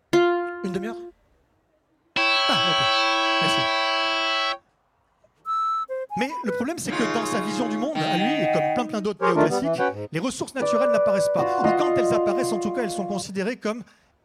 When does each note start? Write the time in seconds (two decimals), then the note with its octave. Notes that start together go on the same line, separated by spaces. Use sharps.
0.13 F4
2.17 E4 C#5 G5
5.46 E6
5.89 C5
6.10 G#5
6.30 B5
6.46 B4
6.88 D#2 C#3 F4
7.95 D#3 G5
8.19 D#5 F#5 G5
9.22 G4 G#4 A#4 C5 C#5
9.35 D#3 A3 D4 F4 A#4
9.49 G3 B3
9.62 E3
9.79 C#4 F#4 B4 C#5 F#5 G5
9.91 G#2
10.60 B4 D5
11.39 F4 F#4
11.64 F4 D#5 C6